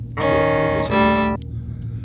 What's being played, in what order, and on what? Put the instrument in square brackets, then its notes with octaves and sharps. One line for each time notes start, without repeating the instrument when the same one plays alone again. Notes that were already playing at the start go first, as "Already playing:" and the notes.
[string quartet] D#3 C#4
D2 G3 E6